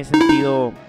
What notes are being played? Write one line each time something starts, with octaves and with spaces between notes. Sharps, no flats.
D#4
E4
D#4